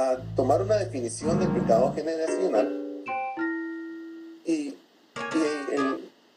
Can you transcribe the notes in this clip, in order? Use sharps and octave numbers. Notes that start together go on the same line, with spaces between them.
A1
C2 D3 D#3 F#3 G#3 A#3
D4 F4 F#4 G#4 B4 D#5
D4 G4 G#4 B4 C#5
C5 G5 C6 D7 E7
E4 F6 A#6
A#3 C#5 F5 G#5
A3 A#3 C#4
F#4 G4
A3 D4 G4 G#4